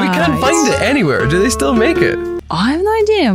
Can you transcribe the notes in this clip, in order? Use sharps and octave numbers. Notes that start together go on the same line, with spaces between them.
C#5
G#4
F5
A3
F#4
F4